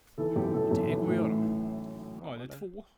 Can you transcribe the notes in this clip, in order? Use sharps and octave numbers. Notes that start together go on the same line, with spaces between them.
E3 A4
F#2 G4
E3 A4
F#2
E3
A2